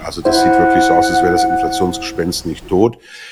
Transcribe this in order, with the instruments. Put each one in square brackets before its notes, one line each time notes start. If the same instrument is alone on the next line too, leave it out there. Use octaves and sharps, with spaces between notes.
[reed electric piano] E4 C5 [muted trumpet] F#5